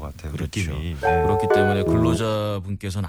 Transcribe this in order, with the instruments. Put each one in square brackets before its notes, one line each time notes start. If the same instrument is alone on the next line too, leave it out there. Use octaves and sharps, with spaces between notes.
[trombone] A4 [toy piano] C#5 F#5 A5
[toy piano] F#4 G#4 D#5 [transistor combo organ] F#5
[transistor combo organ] E2 [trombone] E4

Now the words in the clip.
같아요. 그렇죠. 느낌이. 예. 그렇기 때문에 근로자분께서는